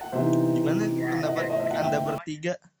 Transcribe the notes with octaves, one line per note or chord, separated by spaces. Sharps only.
F#5
C3 E3 B3 D#4 C5 E5
D#5 F#5
C5
D#5
E5
F#5
E5 G5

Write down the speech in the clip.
Gimana nih Iya, pendapat iya, Anda bertiga